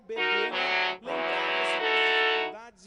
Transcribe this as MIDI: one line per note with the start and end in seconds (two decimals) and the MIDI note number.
0.17 0.45 63
0.17 0.45 66
0.17 0.45 70
0.51 0.88 38
0.51 0.88 45
0.51 0.88 48
0.51 0.88 54
1.06 1.79 40
1.06 1.79 52
1.06 1.79 54
1.79 2.48 63
1.79 2.48 64
1.79 2.48 66
1.79 2.48 69